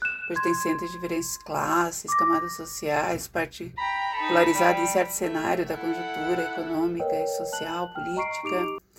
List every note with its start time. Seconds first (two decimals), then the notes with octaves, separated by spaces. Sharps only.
0.02 F#6 E7
0.36 C6 G#6
2.08 D6 A#6
3.78 G5 A#5 B5
4.14 D#4 A4 B5
4.53 G3
5.20 A3 E5
5.67 E4 A4 F#5
6.99 A#4 B4 C#5 D#5 G5
7.52 A5 F#6 F#7
7.95 G5 F6
8.16 D#5 A#5 C#6 C7 D7
8.43 D#4 G4 D6 D7 F7